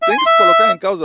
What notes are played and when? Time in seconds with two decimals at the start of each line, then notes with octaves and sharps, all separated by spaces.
0.02 E5
0.10 G#5
0.18 C6
0.26 E5